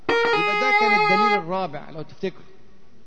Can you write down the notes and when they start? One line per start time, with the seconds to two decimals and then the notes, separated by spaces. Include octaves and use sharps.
0.10 A#4
0.25 A#4
0.33 G#4